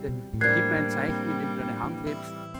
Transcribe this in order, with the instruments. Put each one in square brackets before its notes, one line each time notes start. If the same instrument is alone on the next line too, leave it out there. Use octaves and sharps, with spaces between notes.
[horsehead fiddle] G3 [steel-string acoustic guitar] A#3 D4 [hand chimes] A#4 C5 [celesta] F#6 G#6 C7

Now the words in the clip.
dann gib mir ein Zeichen, indem du deine Hand hebst.